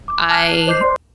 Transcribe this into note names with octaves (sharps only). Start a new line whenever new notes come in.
D6
A5 D6 F6 F#6 G#6
C7
C5 D#5 D6 G6 C7
C5 D5 C6